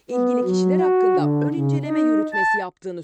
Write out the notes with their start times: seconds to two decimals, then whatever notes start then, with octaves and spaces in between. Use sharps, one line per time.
0.11 B3
0.44 F#3
0.79 F#4
1.17 D3
1.54 C#3
1.87 D#4
2.33 A5